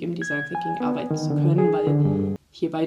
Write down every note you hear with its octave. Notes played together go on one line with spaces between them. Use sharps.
G#6
G#5
B3
D#3
D3
G#4
D3
G2